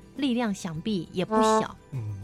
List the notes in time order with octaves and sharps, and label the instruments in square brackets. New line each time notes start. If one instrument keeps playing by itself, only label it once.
[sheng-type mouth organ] A3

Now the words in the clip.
力量想必也不小，嗯。